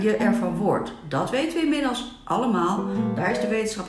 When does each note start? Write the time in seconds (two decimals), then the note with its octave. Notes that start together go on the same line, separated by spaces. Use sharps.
0.20 A#3
2.77 G3 G4 B4
2.95 A#2 A3 A#3
3.30 G3 A#3 B4 D#5